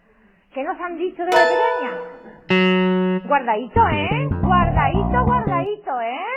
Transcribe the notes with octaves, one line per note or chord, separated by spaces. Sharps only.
A#4 B4 E5 A5 A#5
F#3
F2
G2
D3
F2
C2
D1
G1
A#1
C2
C#2
C#3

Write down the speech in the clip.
¿Qué nos han dicho desde pequeña? Guardadito, ¿eh? Guardadito, guardadito, ¿eh?